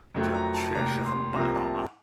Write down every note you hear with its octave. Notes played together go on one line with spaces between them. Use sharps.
F2 D#3 F#3 A3
A#5
A5
F1 D#2 D#3 A#5
C6
C2 C3 F3 A#3 A#5
A5